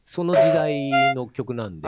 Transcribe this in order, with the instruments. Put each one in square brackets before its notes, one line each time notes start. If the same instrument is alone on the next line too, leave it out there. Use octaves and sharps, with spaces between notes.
[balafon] C#5 E5
[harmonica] F5